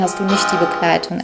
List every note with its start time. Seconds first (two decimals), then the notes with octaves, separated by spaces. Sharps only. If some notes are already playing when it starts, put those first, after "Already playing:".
Already playing: F3 G#3 C4
0.29 G2 F3 G#3 C4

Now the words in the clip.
hast du nicht die Begleitung.